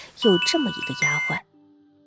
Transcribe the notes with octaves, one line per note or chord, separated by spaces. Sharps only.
B5 D6 F#6 F#7
E7
E7
C7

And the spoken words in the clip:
有这么一个丫鬟。